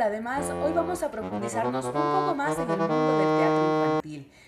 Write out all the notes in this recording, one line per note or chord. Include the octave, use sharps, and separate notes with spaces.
F2
F#2
G#2
A#2
A2
B2
C3
B2
D3
D#3
E3
E3
E3
D#3